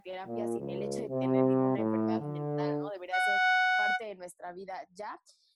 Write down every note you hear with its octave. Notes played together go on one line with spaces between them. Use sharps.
A#2
C#2
C3
A2
D3
F#5